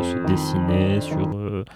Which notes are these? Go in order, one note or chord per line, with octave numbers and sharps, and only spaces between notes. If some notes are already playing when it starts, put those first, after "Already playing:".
Already playing: F2
D#3
D4
D#3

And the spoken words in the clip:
se dessiner sur,